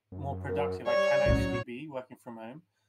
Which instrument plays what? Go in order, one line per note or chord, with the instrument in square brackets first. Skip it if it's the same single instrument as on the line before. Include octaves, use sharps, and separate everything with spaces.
[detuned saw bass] F#2
[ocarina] A#4
[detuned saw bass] G3 [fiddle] C#5 [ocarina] D5
[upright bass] A2 C#4 [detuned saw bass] F#3